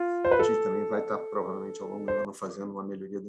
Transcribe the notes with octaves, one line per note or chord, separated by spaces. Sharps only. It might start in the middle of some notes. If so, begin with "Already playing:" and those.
Already playing: F4
C5
B4
A4
C5